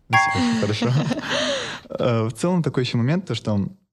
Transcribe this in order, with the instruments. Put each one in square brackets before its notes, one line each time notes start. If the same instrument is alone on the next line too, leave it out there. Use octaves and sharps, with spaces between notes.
[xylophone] G5 A#5 C#6 G#6 C7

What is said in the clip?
Ну, все, хорошо. Э, в целом такой еще момент, то, что